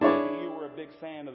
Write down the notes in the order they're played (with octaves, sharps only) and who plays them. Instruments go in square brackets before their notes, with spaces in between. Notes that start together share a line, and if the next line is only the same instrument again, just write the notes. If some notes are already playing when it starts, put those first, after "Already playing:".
[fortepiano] D4 E4 G#4 C#5 D5